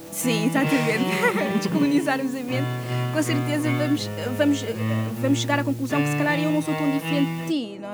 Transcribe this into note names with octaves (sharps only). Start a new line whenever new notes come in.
E3
D#3
F#3
G3
C#3
B2
B2
B2
B2
G#2
A2
A#2
D3
E3
D#3
E3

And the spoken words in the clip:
Sim, exatamente. descolonizarmos a mente, com certeza vamos, vamos, vamos chegar à conclusão que se calhar eu não sou tão diferente de ti, não